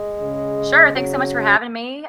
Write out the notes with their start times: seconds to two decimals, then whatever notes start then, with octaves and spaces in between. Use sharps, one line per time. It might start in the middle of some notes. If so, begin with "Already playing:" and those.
Already playing: G#3
0.21 C#3
0.95 F#3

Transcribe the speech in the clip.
Sure. Thanks so much for having me.